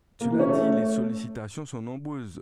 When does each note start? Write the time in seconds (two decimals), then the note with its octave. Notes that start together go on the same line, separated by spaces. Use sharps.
0.21 A#3
0.30 E3
0.40 C#4
0.49 A3